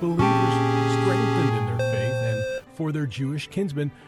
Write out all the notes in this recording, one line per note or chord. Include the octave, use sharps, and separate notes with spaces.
A#2 C4 C#4 G4 G#4 G5 A5 C#6
C5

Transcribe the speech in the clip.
Believers strengthened in their faith and for their Jewish kinsmen